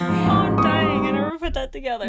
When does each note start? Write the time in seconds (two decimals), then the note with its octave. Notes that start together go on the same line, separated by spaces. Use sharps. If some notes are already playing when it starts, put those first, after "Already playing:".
Already playing: F3
0.09 G#2
0.25 A1
0.42 G#2
0.58 G#1 C#6 D#6
0.74 G3
0.91 G#2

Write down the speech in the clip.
Oh, I'm dying. I never put that together.